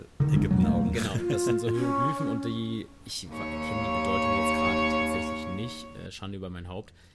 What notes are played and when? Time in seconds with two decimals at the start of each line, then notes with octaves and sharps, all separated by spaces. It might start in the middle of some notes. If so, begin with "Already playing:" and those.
0.20 D3 D#3
0.33 E1 B1 G#3 D4
0.51 E2 B2 F#3
0.63 D#2 A3 A#3
1.17 F4
1.75 C#4
3.29 D#2 C#5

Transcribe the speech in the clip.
Ägyptenaugen. Genau, das sind so Hieroglyphen und die, ich kenne die Bedeutung jetzt gerade tatsächlich nicht, äh, Schande über mein Haupt,